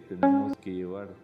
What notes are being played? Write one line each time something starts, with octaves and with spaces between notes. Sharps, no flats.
C#4